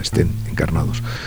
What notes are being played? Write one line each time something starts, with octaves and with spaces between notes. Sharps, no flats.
A2
A#2